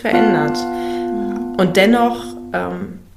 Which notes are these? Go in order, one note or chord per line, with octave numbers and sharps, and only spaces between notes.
B3 F4 F5 A5 F#6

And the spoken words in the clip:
verändert. Mhm. Und dennoch ähm,